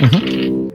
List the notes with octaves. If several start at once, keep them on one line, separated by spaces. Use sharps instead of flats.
C2